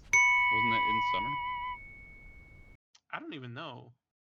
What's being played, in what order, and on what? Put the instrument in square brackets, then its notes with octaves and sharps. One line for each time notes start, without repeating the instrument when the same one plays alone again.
[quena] B5 [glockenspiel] C#7